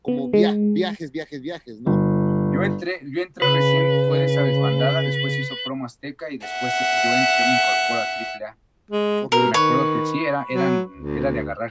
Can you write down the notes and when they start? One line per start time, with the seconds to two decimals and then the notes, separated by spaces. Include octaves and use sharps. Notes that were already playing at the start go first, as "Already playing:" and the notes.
0.08 B3
0.34 G#3
1.86 G1
3.42 C#3 B4
6.47 E5 F#5
8.91 G#3
9.32 B2 A#4
9.54 D#3 B4 C#5
10.54 F#3
10.96 D2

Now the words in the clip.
como via- viajes, viajes, viajes, ¿no? Yo entré, yo entré recién, fue de esa desbandada, después hizo promo Azteca y después eh, yo, yo me incorporo a AAA. Ok. Y me acuerdo que sí, era, eran, era de agarrar